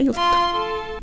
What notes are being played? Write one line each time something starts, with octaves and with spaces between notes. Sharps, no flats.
F4 C6
A4